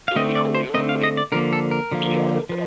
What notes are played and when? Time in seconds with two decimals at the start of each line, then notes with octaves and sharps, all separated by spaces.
0.08 F5
0.16 D3 A3 C4 D#5
0.35 D5
0.55 C5
0.74 D3 A3 C4 D#5
0.89 F5
1.03 D#5
1.17 D5
1.32 D3 F3 A#3 A#4
1.53 A4
1.71 A#4
1.92 D3 F3 A#3
2.49 F3